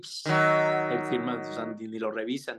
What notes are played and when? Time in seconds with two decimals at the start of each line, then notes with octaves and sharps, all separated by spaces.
0.26 D#3 F#3